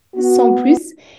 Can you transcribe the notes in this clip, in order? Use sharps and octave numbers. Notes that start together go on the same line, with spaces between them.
B3 F#4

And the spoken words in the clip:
sans plus.